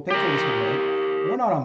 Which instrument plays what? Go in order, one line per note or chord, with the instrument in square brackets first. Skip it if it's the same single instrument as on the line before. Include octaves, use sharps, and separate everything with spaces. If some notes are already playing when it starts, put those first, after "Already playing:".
[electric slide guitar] G4 A#4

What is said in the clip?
picture this would make!" And we're not on